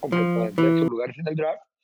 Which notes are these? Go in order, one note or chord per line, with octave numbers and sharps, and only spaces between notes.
F3
E3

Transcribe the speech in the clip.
completar sus lugares en el draft,